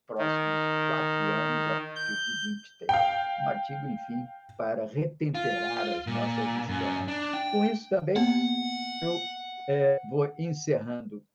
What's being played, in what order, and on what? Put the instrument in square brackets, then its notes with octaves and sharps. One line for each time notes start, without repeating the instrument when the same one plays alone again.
[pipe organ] D#3
G6
[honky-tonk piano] F5 G5
[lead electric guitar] F4
A#2
F#2
D4
G5
[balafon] A#3 B3 G4 [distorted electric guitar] F#5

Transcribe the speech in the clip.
próximos quatro anos, a partir de 23. Um artigo, enfim, para retemperar as nossas esperanças. Com isso também, eu é, vou encerrando